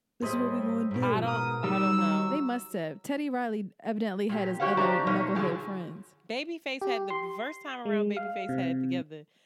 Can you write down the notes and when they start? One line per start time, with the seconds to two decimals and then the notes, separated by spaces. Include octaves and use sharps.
0.22 A2 G3 C5 D#5 E5
0.91 G#2 B2
1.27 A#4 D#6
1.64 G3 D#4 D5 E6
1.98 F#3
4.29 A#2 G4
4.60 F#4 G4 C#5 F5 F#5
4.77 D4 G4 C5 D5 E5 A#5
5.07 B2 F3 D#4 C#5
5.35 D3 F#3 D#4 G4 G#4
6.81 G4
7.10 C6
7.85 G#3
8.17 F5
8.49 C3